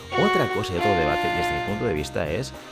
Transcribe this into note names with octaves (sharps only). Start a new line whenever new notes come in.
F#4 C#6
D4 F4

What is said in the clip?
Otra cosa y otro debate desde mi punto de vista es